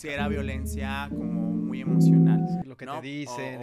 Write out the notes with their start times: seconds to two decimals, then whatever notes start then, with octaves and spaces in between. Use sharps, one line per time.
0.17 D#2 A2 G#3
1.11 F3 A3 A#3 D4
1.86 E3 G3 A3 C4 F#4
2.31 F3 F#5